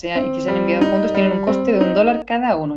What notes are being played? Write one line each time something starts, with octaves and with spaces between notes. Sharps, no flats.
C4
G3
D#4
G3
C4
D#4